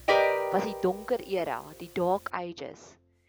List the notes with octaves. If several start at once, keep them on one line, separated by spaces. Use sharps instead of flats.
G4 A#4 B4 D5 D#5 G5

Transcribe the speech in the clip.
was die donker era, die dark ages.